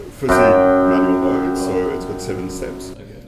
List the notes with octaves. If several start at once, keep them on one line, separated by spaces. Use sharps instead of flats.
F#2 G5